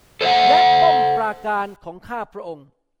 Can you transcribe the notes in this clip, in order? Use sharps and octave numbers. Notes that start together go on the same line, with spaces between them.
A4 C5 D5 E5 F#5